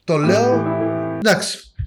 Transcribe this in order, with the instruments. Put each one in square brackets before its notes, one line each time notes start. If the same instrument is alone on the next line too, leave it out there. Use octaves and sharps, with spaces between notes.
[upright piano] A2 G4
E3
E4
E3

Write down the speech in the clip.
Το λέω, εντάξει.